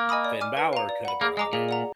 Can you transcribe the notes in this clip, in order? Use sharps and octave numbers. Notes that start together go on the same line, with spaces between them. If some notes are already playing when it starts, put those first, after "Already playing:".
Already playing: A#3
D#5 G#5 B5 D#6
D5
G#5 D6 F6
B4
F5 A#5
D5
F#5 B5
A#3 G#4
G#3 D#5 A#5 D6
A#2 G#4
D5 F#5 A#5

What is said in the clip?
Finn Balor could have been on it.